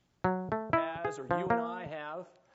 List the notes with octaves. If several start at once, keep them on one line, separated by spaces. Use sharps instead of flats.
F#3
A3
E4
G#4
F3
A#3